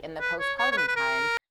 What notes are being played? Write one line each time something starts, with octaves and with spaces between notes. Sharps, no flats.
B4
C#5
C#5
C#5
B4
B4
A#4